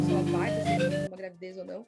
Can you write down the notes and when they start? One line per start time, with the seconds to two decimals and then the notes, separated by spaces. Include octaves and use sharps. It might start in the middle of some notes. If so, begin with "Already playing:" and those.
Already playing: G2 D3 F3
0.08 F4
0.26 F4
0.46 D#5
0.64 G2 D3 F3 F5
0.79 C5
0.90 D5